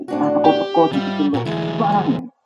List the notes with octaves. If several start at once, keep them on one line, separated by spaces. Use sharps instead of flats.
A2 D4 F#4
G4
G#2 G3 F4 E5
A#2 F#4 A#4
D2 E3 G#3 E4
G#3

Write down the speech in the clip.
orang teko-teko sing diceluk. Diparani ya.